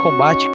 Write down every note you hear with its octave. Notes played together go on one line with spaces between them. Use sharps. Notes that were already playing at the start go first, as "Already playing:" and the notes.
Already playing: C#4 C#6
F#4
D#4
C#4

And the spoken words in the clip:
combate